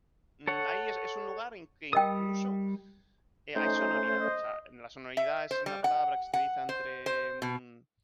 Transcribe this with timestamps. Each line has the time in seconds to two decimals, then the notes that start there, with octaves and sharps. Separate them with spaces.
0.47 A4 C#5 F#5
1.93 G3 A#4 D#5 G5 D#6
3.56 A3 C#4 D#4 C5
4.20 D#5
5.17 E5
5.51 C5
5.66 G3
5.84 F#5
6.34 F#5
6.69 C5
7.06 C5
7.42 B2